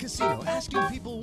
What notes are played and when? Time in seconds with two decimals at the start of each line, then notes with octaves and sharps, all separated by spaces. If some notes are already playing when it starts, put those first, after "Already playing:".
0.20 G4 A#4 E5
0.47 E4
0.74 G4 C#5 G5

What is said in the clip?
Casino asking people